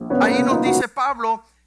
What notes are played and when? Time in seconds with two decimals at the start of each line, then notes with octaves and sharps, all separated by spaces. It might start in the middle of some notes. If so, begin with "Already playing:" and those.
Already playing: A#1
0.10 E1 B3 C#4
0.22 A#3
0.31 B3
0.38 C#3
0.50 D#4 F4
0.64 C#3 F#4